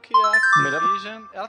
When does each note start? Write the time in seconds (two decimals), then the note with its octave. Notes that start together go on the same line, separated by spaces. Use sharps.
0.14 C6
0.24 E6
0.33 A6
0.43 G6
0.53 D6